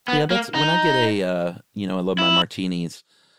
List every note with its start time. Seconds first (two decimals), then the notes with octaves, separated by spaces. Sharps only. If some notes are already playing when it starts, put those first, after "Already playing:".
0.08 B3
0.31 A#3
0.54 D#4
2.18 E4